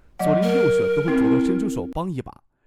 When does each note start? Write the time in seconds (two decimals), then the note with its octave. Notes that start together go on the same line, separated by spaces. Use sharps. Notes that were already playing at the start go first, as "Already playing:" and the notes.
0.19 F#3 D#5 F#5
0.43 A#4
1.08 C4 E4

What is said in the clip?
左邻右舍都会主动伸出手帮一把。